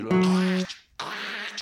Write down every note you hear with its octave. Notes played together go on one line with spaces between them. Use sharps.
F#3